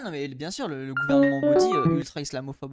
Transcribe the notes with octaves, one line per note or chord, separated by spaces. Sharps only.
F6
C#4
A#6
D4
F#4
D6
E3